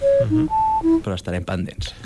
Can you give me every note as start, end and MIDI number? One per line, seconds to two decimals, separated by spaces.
0.01 0.22 73
0.30 0.46 63
0.50 0.81 81
0.83 0.95 64